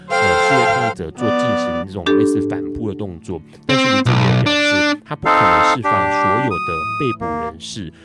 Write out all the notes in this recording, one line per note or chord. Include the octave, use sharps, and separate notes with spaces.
A4 C5 F5 G5 F6
B3 D5
D4 G4 A4
C4
B1
D4
C4 D#4 A4 F5
D4 G4
D#6
A#3